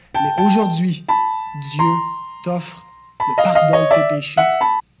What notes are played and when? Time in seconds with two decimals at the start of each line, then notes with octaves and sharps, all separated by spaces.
0.14 G5 A5
0.38 G5 A5
1.09 A5 B5
1.79 A#5 C6
3.20 A5 B5
3.38 D#5 F5
3.55 D#5 F5
3.73 C#5 D#5
3.91 D5 E5
4.37 E5 F#5
4.61 A5 B5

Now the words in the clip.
Mais aujourd'hui, Dieu t'offre le pardon de tes péchés,